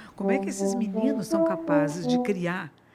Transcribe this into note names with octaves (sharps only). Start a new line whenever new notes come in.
G3
G3
A3
E4
D4
B3